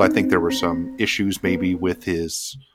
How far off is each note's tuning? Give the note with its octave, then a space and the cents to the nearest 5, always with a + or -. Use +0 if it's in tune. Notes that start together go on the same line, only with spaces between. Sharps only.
C4 +0 D#4 +0
C4 +0 A#5 +0
B3 +0 A#4 +0